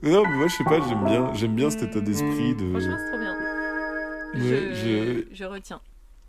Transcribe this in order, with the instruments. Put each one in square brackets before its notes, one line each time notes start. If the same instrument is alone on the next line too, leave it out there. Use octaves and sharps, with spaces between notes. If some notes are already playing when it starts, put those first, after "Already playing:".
[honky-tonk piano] A5 B5 F#6 B6
D#2 F#4 G5 C#6
C3 E4
[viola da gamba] A3
D3
[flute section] D#4 G#4 A#4 G#6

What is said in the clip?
Mais non, mais moi je sais pas, j'aime bien, j'aime bien cet état d'esprit de. Franchement, c'est trop bien. Ouais, je... je- je retiens.